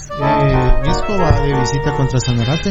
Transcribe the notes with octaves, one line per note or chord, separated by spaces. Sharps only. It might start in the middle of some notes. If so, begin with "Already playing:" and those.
D5
A3 C#4 E4 A4 D#5
C4 D#4 F#4 A4
C#5
A#3 D#4 F#4 D5
E5
D4 F4 G#4 A#4
A#4
A3 D4 F#4 A#4
D4 F#4 A4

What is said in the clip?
Eh, Misco va de visita contra Sanarate.